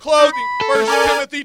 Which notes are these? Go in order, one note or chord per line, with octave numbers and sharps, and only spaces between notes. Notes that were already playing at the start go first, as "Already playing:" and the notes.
D#4
B5
A4
A3
C#4 A#4 D5 G#5